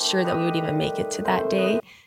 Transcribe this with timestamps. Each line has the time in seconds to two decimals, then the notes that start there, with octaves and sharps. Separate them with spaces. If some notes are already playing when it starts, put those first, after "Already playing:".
Already playing: D#3 A3 G4 A4 C5
0.24 B4 D#5
0.58 D#3 G3
1.25 C3 D#3 A3 C5 E5
1.58 B4 D#5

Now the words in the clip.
sure that we would even make it to that day.